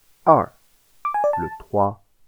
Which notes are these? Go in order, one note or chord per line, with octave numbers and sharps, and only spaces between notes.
D6
G#5
D5
A5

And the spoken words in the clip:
R, le 3